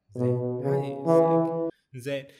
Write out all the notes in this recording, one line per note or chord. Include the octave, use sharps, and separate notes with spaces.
B2
C#3
E3